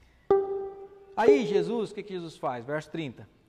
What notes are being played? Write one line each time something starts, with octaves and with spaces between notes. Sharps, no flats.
G4
G#4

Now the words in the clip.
Aí Jesus, o que, que Jesus faz? Verso 30.